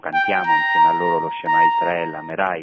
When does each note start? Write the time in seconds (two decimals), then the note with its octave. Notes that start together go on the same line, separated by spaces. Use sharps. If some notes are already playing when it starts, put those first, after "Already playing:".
0.13 G5
0.46 A#5
1.47 A#5